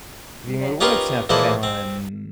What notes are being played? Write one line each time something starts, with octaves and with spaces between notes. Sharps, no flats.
C#4 D#4 F4 G4 A#4 B4
A#2 E3 G#3 C5 A5 B5
C4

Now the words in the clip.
Δημιουργούν έτσι ένα θέμα ε,